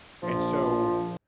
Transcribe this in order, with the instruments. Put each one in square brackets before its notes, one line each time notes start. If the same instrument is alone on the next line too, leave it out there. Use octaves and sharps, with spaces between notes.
[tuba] A#1 [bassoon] F3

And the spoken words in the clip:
And so